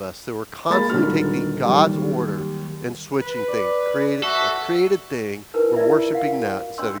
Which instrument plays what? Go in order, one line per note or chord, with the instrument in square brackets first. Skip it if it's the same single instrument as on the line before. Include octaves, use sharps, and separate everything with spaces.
[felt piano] G#3 A#3 B5 A6
D#1 D3 D#4 F#4 F6
D#2 F#3 G3
[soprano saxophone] B4
[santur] D5
[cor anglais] F#4 [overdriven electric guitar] A4 [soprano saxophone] E5
[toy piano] D#4 E4 A#4 B4 G#5
E4 F4 A#4 D5 E5
F5 F#5
F#4
D4 C#5 D#5 G5 C6 E6